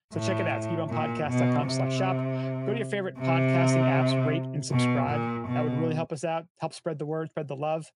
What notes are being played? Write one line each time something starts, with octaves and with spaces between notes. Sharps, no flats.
A2
A#2
B2
C3
C3
B2
A#2
B2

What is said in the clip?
So check it out, skibumpodcast.com slash shop. Go to your favorite podcasting apps, rate and subscribe. That would really help us out, help spread the word, spread the love.